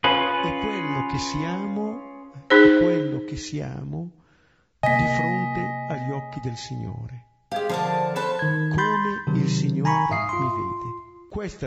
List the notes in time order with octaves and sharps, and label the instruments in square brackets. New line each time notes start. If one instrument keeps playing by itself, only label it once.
[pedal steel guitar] C#4 F4 G#4 B4
[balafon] D#4 G#4 C5
[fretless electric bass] C3 A#3 [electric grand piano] D#5 [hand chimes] G#5 B6
[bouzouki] G#3 G4 [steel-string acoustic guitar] F5
[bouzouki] D3 A#4 A5 [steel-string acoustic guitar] F3
[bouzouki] A4 B4 C5
[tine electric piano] D#3 G#6
B5 C6 G6 A6
C3 D#3 F#3
G#5 A#5 B5 C#6
G#2 E5 F5 D#6 C7
F4 C6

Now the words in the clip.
è quello che siamo, è quello che siamo di fronte agli occhi del Signore. Come il Signore mi vede. Questa